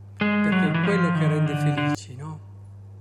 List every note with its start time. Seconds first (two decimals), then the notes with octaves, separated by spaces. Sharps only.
0.21 G#3
0.52 F#3
0.66 D#3
0.74 E3
0.83 F3
1.15 D#3
1.46 D3
1.77 D3